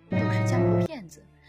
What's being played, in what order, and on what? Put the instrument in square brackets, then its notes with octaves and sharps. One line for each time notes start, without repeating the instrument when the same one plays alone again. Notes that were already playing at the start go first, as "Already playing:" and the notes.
[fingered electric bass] A2 C3 F#3 [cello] D#4
[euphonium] F3 [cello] E5